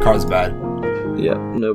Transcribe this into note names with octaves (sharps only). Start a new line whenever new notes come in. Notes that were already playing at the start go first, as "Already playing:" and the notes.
Already playing: F2 G#4
C3 F3 A#3
F2
C3 F3 A#3
G#2 A#4
D#3 G#3
G#2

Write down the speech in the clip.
Card's bad. Yep, no